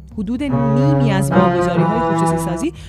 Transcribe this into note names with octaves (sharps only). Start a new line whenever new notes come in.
C#3
F3
E3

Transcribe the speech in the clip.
حدود نیمی از واگذاری های خصوصی سازی